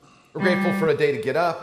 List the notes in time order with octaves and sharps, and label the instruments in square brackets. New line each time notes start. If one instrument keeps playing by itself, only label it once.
[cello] G3